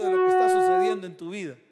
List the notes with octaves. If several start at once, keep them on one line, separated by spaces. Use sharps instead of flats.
F#4